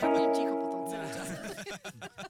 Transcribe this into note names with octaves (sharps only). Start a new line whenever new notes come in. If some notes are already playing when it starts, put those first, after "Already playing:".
C#4 E4 A#4 D#5